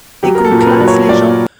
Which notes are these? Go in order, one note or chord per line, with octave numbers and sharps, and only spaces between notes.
F#3 G4
A#4
A4
A#2
A#4
B4
F#3
C#5
A#2 D5